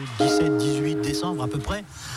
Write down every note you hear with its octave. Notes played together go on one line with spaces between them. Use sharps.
D#4 G#4 F5